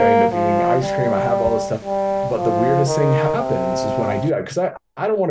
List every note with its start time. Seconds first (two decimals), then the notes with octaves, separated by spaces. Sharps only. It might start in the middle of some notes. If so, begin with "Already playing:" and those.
Already playing: A#3
0.31 F3
0.82 G3
1.85 G3
2.37 F3
2.88 D#3
3.39 C3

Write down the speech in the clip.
I end up eating ice cream. I have all this stuff but the weirdest thing happens is when I do that because I, I don't want